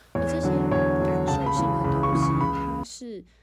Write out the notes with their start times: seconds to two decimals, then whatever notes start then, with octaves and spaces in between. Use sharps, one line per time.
0.15 E2 C#5
0.43 D3 F#3
0.71 E2 C#5
0.99 D3 F#3
1.28 C#2 A5
1.46 B5
1.56 C#3 E3
1.84 C#2 B5
2.03 C#6
2.12 C#3 E3
2.22 C#6
2.41 C#2 B5